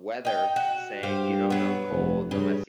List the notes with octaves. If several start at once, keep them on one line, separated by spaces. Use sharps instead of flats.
D#4 G5
F#4
G2 G4 C5 F5
F#3 B3
F1
G2 C#3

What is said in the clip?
weather saying you don't know cold unless